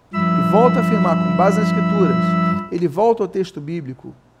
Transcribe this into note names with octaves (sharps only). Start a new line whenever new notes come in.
G2 F3 E5 B5 E6